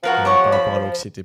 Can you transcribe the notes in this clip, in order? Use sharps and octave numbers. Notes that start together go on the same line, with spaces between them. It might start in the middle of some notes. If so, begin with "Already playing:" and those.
F3 F#4 A#4 B4
G4 C#5 F#5 C#6
B5
C5